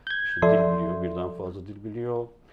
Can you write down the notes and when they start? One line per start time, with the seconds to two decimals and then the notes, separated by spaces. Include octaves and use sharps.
0.07 G6 G#6
0.42 F3 A4 D5 E5 C6